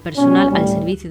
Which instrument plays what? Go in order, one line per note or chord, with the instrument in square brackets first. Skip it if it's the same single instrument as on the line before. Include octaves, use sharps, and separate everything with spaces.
[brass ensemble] B2 G3 C#4
A2 G3